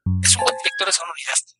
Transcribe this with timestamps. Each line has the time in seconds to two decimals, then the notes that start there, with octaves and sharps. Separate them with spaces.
0.06 F#2
0.39 C5 G#5 A5
0.64 G#6